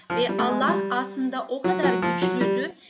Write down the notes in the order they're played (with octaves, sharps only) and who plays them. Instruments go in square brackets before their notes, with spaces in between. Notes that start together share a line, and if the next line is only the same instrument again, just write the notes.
[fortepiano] F3
G3
A3
G#3
G#3
G3
F#3
F#3
F3
F#3
G3